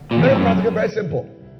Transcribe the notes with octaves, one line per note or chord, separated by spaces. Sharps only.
A#2
E2
C3
A2
F#2